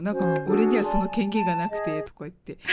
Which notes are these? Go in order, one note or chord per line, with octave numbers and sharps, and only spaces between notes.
C#4 F#4 C5 G#5
D4 F#4 G#4 A4
D5 G#5 A5 C6
G#5
A5
G#4 D#5